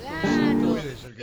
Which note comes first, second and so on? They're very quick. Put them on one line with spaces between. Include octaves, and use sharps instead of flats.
G3 D3 A#2